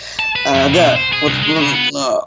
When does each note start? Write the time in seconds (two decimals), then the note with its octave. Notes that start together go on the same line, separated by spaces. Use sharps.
0.19 A5
0.36 B4
0.54 F2
0.73 B2
0.96 C5
1.13 G#4
1.27 C2
1.42 G#3
1.60 C#3
1.74 B3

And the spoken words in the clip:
а, да, вот ну,